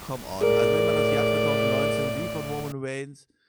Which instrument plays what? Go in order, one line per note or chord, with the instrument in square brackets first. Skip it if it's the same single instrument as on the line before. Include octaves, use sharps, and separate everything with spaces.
[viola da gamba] A2 D5 [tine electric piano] G#4 A#4